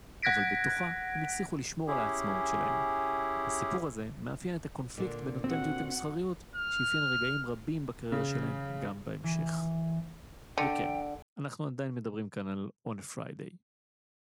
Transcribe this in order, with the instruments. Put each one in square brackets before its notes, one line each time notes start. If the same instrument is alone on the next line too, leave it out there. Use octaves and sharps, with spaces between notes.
[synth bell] F#5 F#6 G#6 A#6 B6 D7
[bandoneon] C#4 E4 G4 G#4
[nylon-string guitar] A#2 D3
[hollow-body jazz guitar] C4 [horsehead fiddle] F#4 F#5
[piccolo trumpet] F6
[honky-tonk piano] C#3
[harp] E3
[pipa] D3 [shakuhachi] G5